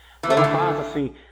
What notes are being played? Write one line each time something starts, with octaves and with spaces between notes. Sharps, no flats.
E3
A3
D3
A2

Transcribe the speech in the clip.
Eu não faço assim,